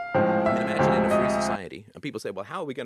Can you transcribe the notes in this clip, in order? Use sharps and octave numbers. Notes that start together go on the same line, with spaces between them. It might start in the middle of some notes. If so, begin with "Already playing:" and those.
Already playing: F5
A2 F3 G#3 C4
E5
D2 C3 F3 G#3 C4
D#5